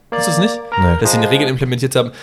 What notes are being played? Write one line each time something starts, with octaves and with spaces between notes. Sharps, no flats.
A#3 D5
A#4 A#5
F3 G#3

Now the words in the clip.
Kennst du das nicht? Nee. dass sie eine Regel implementiert haben.